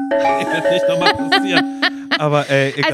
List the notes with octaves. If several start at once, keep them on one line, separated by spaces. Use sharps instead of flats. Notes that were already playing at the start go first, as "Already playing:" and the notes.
Already playing: C#4
D#4 C#5 E5
G#4 E5 G#5
D#4 D#5
D#4 C#5 E5
C#5
D#4
C#4
C#4
C#4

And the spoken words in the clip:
nee, wird nicht nochmal passieren. aber ey, egal.